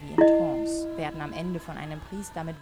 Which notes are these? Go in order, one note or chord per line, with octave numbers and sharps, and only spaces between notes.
E4 D#5